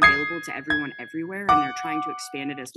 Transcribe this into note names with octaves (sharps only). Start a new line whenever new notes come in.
D#6 G#6 C7
G#6
F#5 D6